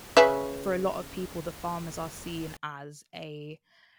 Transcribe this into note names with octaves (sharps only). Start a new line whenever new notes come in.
C#3 B4 E5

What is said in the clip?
for a lot of people, the farmers are seen as a